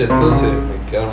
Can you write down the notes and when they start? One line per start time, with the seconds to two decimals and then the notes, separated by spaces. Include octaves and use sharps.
0.10 C3
0.21 D#3
0.32 C#3